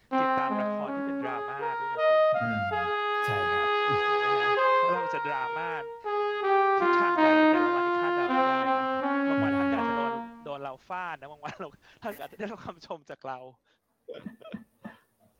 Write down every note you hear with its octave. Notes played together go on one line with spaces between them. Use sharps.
C4
G#3
C#4
G#4
A#4
D#5
F5
G#4
C5
A#4
G#4
G4
F4
D#4
F4
C4
C4
C#4
A#3